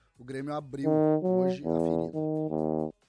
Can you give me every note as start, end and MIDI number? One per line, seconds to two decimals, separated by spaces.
0.85 1.16 51
1.23 1.52 54
1.65 2.06 40
2.14 2.45 51
2.50 2.86 39